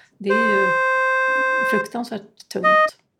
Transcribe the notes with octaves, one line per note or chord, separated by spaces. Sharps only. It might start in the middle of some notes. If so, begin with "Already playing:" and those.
C5
D#5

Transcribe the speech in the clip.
det är ju fruktansvärt tungt.